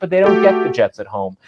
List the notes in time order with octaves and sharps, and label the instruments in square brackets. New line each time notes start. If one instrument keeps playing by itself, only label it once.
[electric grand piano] A3 G4 A4 [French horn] F#4